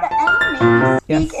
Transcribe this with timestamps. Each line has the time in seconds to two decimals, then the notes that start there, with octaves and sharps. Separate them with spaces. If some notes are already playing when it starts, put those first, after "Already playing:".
0.11 A5
0.27 F6
0.41 A6
0.60 A#2
0.81 C3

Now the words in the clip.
the enemy speak Yes.